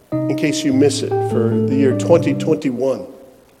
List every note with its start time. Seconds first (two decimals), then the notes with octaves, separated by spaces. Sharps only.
0.12 C3 D#4 D#5
0.32 D4
0.52 D4
0.73 A2
0.92 A2
1.11 A2 G4 G5
1.31 A2 A3 A4
1.51 A3 D4 A4
1.71 A2 A3 A4
1.90 G3 D4 D5
2.11 C3
2.30 G3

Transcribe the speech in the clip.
in case you miss it for the year 2021.